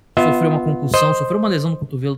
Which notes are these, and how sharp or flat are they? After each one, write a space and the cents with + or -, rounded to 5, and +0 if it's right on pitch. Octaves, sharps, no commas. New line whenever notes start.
B3 +0 F4 +0 E5 -40
C5 +0 D#5 +0